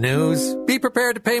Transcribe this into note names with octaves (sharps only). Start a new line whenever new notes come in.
C4
C5
F#4
D#4